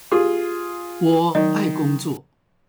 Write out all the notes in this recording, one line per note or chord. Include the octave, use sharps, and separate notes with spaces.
F4 G4 G#4
D#3 F#3 D#5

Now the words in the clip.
我爱工作，